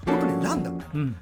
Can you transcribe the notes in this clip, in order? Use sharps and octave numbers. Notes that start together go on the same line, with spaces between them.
F3 A#3 C#4 D4 F#4 A4